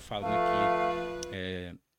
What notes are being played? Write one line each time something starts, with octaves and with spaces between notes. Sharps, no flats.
F3 A3 B4 F5